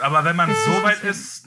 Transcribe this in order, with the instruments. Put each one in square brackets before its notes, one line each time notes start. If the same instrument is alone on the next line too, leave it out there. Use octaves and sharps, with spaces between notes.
[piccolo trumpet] A4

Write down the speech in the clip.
aber wenn man so weit ist,